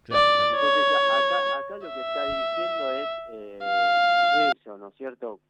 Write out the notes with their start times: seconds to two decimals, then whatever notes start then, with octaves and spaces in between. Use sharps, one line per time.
0.13 D5
0.56 C#5
1.88 E5
3.64 F5